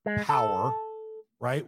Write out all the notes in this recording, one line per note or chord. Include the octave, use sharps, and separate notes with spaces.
G#3
A4